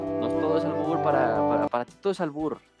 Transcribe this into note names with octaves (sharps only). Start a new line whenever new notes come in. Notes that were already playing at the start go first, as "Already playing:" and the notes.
Already playing: G2 E3
E4
D4
E4
D4
A4
G2 D3 G4
D4
E4
D4